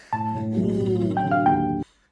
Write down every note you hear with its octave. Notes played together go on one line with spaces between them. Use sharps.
A2 A5
A2
B1
A2
F#3
G5
D3
F5
D#2 G5